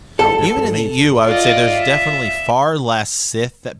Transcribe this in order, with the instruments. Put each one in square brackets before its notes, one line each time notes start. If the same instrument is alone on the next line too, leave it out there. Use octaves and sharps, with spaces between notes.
[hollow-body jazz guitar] A4
[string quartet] F4 D5 D#5
E5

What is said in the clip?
out there. Even for in the the EU, I would say there's definitely far less Sith that